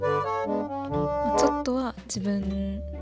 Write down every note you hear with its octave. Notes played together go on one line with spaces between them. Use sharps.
D3 B4 D5
A4 C#5
G#3 B3 D4
C#4
D3 D4
G#3 B3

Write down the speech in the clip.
まあ、ちょっとは自分